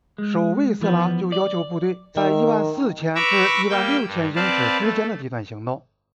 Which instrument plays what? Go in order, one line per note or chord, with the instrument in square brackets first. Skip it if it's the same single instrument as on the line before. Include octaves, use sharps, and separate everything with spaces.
[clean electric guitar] G#3
E3 F3 B3
D5
[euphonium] D#3 [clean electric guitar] A#4 E5
[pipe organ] B4 A#5 C#6 D6 E6
G3 A#3 G5 E6
G2
C4 B4 D5 F5 A5
A3